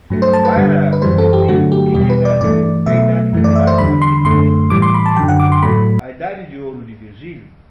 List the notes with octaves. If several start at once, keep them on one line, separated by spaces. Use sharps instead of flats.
G2 F#3 A3
C5
A5
B4
G2 D3 G3
B4
F#2 E3 G3 C5
A4
G4
G2 D3 F#3 A3 F#4
G4
E2 B2 G3 G4
B4
D5
G2 E3 A3 D5
B2 F#3 A3 E5
F#2 E3 A3
D5
E5
C5
E2 D3 G3 B5
C6
F#2 D3 A3 C6
A2 E3 G3 D6
C6
B5
A5
F#2 D3 F#3 G5
F#5
D6
C6
A2 F#3 A3 B5